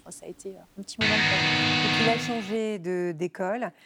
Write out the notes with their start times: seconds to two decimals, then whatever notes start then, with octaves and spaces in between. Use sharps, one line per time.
1.02 D#3 B3